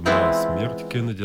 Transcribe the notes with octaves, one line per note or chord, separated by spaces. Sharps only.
E3 G#3 B3 C4 E4 F4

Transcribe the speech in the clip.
на смерть Кеннеди,